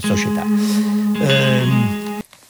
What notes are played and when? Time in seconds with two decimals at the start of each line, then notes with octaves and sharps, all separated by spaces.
0.04 G#3
1.15 G#3
1.26 F#3
1.29 G#3
1.44 G#3
1.58 F#3
1.71 G#3